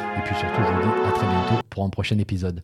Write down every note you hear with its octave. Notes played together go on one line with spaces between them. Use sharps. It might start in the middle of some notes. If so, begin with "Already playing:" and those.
Already playing: G#2 G#3 F4 G#4
B2 F#3 A3 F#4 A4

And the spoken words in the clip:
Et puis surtout, je vous dis à très bientôt pour un prochain épisode.